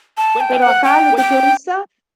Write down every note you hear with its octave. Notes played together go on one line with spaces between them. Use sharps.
A5
G5
F#5
G5
G5